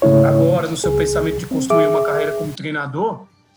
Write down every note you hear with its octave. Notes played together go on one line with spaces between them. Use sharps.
G#2 C#3 A3 E4 C#5
C#2 G#4
C4
G#4 E5 D6